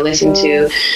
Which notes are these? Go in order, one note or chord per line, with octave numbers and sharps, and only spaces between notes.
G3